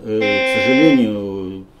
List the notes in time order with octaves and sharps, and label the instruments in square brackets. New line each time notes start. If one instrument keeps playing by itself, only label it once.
[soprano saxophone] C4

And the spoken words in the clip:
Э, к сожалению,